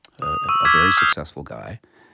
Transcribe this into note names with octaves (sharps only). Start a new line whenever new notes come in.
D#6
C#6 E6 D#7
D6 E6 F6 G#6 B6
D#6 F6 G6 C7